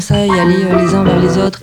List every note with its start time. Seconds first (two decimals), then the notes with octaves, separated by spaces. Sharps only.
0.14 F#7
0.29 A#5 C6 C#6 G6 A#6
0.44 F3
0.70 E4 F4 G4 E5 D6 D#6
0.88 G1
1.05 F1 B1 D3 B4 F#7